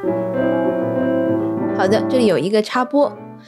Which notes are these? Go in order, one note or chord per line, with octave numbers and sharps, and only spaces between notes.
F#3
C4 E4
F#3
C4 E4
A2
G3 D4
A2